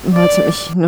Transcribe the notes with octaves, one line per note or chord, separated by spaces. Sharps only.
D5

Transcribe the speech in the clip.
wollte mich nur